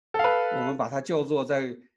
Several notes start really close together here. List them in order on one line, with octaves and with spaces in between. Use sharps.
A4 F5 B4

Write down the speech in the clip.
我们把它叫做在